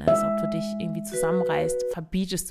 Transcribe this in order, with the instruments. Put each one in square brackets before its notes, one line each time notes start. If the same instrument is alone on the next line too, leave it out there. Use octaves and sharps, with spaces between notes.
[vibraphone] G#3 [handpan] E5
[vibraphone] F#4 B4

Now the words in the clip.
ist, ob du dich irgendwie zusammenreißt, verbietest